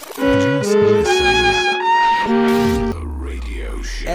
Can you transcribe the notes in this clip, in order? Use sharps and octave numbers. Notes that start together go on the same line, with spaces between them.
C#4 B4
G#3 A4
F#4 G#5
A#5
A#3 G4